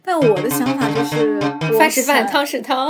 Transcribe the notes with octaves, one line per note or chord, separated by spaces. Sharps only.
D#3
D3
C#3
C3
C#3
D3
C#3
D3
C#3
D#3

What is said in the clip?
但我的想法就是，饭是饭，汤是汤。